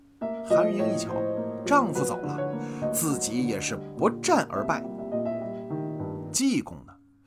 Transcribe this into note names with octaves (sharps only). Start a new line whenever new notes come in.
A#3 E5
F3 D#5
A2 C#5
A2 C5
A#3
F3
F#3 B4
D3
C#5
A#3
D2 D#5
F#3
D3
G3
A#2
A#3
C2 E5
G3
E5
A#2 D#5
E5
G3
D#3
G2